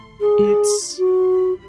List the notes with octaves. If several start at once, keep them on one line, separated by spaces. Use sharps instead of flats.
G#4
F#4